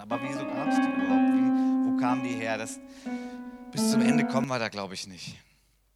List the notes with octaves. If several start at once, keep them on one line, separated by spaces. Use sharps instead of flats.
C#4
D4
D#4
D4
C#4
C4
C#4
C#4
C4
C#4
B3
A3
A#3
B3